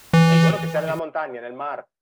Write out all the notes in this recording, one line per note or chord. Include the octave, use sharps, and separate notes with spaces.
E3